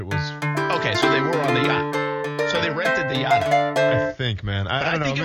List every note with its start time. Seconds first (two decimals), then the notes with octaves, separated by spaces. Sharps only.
0.11 D3
0.42 D3
0.57 E4 G4
0.72 A3
0.94 F4
1.02 C4 E4 G4
1.33 D3
1.44 G4
1.48 F4 A4
1.64 D3
1.93 D3 A4 C5
2.24 D3
2.39 A#4 D5
2.55 A3
2.85 C4 C5 E5
3.15 D3
3.31 F5
3.41 D3 E5
3.51 D5 F5
3.76 D3 C5 E5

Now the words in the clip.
it was. Okay, so they were on the yacht. So they rented the yacht out. I think, man. I, I I, think know.